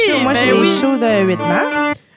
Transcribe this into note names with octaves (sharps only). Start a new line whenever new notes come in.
A2
G3
D4
A2
D4
D4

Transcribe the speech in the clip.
shows. Moi, ben j'ai oui. les shows de 8 mars.